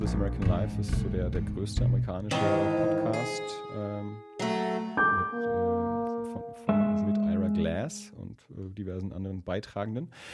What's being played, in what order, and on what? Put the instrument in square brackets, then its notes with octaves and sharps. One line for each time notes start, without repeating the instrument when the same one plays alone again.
[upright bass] A#1
A1 G#2
C2 A2
E2 G#2
B2
[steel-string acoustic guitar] F2 G#2 D#3 E3
G#4
F#3 A3
[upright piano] D6 G6
[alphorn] A#3
[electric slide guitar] G#3 E5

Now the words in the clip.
This American Life ist so der, der größte amerikanische Podcast ähm, mit, äh, von, von und mit Ira Glass und äh, diversen anderen Beitragenden.